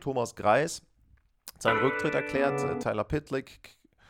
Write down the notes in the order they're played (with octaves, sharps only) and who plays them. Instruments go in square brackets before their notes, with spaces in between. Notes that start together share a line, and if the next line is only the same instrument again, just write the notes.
[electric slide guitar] D4 A4 B4
[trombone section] C#3 B3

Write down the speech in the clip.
Thomas Greis seinen Rücktritt erklärt. Äh, Tyler Pitlick,